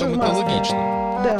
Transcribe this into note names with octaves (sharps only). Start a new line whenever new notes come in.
G3 A#3
G3
G3
B3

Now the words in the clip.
там в маске. Это логично. Да.